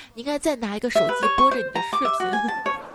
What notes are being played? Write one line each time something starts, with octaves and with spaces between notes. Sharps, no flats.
E5
B4
C#5
C#6
C5
A#5
D6
E5
F#4
G#5
A5
C#5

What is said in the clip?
你应该再拿一个手机播着你的视频。